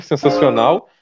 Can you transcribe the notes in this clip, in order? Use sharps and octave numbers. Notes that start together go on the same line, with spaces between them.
D4 G#4 C5 F5
D#6
D6